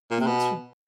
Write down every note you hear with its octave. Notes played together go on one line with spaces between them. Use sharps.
A#2
C3
B2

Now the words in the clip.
英俊，